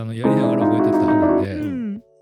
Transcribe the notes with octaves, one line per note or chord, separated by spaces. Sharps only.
E3 G#3 C4 D#4
D4 E4
D#4 F4
E4 F#4
D#4 F4
D#4
D4 E4
F#4